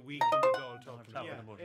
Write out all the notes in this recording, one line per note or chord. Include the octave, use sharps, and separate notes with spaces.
A#5
D#5
C5
F#5